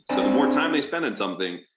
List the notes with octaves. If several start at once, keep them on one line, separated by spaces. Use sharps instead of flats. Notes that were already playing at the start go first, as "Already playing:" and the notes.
C4 D4 E4 C5 D5 G#5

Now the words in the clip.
So the more time they spend on something